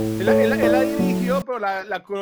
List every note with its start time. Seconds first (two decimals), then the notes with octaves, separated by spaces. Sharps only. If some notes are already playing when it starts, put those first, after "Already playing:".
Already playing: A2
0.27 A3 C#5
0.63 E4 D5
0.99 F#3